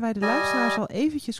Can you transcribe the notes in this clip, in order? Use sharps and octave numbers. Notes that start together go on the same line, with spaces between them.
G3 D#5 G#5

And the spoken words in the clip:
wij de luisteraars al eventjes